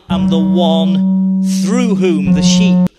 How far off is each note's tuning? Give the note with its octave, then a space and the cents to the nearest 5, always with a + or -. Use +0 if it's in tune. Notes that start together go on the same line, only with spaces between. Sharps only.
F#3 +45
F#3 -40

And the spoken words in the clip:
am the one through whom the sheep